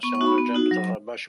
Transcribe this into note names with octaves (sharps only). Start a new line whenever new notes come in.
B3 C#6
C#6
D#4 F#4
B5
B3
D#4 F#4
F#3